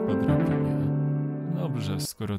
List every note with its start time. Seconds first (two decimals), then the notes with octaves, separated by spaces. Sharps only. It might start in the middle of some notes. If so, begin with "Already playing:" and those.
Already playing: F#3 G3 A3
0.08 C4
0.28 D3 D4
0.40 E3
0.51 D3